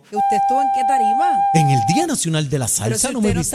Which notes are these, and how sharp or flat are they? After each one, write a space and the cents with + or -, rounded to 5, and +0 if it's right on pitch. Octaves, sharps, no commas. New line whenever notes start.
G5 +20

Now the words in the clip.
¿Que usted estuvo en qué tarima? En el Día Nacional de la Pero Salsa, si ¿no usted me no viste?